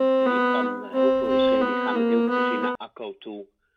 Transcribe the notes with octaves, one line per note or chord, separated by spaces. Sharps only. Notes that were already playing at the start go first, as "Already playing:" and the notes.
Already playing: C4
B3
C4
C4
B3
A#3
B3